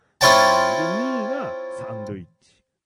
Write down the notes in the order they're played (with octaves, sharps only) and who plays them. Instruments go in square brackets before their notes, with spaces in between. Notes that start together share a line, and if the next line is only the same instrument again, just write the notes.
[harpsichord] C4 E4 F4 C#5 G5 A5